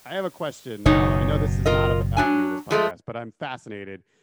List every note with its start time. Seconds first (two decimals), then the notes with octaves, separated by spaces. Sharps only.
0.86 F#1 E2 B2 D#4 C#5
1.66 F4 A#4 D#5
2.17 F#3 D4 G#5
2.71 F3 G#3 A3